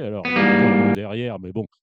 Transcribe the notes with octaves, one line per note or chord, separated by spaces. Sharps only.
B3
G#2 E3 G3 A#3